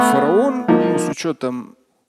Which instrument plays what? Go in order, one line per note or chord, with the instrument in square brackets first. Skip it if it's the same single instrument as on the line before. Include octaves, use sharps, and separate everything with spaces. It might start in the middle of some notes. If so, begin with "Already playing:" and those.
Already playing: [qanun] A3 B3
[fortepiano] F3 A#3 D#4